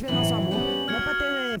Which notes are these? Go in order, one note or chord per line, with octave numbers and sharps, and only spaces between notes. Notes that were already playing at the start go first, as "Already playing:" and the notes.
F#2 A2 E3 F#7
G3 B3 C#4
F#4 F6 G#6 C#7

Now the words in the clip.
vê nosso amor. Não é pra ter,